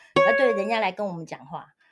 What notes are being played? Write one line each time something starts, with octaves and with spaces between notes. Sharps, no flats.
C#5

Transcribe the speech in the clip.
然后、嗯、对人家来跟我们讲话，